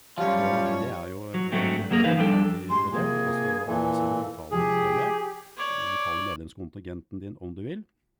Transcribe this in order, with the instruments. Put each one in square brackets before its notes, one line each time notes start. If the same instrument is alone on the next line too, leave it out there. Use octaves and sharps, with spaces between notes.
[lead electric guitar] F#2 F3 [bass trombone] G3 [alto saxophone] F4 [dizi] C#5
[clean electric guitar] F#3
G#2 F#3 A3 C4
F#3 A#3 G#4 A#4
E3 A#3 D#4 B4 C5 F5
F3 G3 D4 A4
[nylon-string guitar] A2 G3 G#3 [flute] C6
[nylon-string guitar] C3 F3 [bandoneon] A#3 [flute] G#4
[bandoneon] A#2 E3 [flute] A4 [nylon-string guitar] E5
[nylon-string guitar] C3 F3 G#3 [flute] G4 [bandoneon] G#4
[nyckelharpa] C#5 D5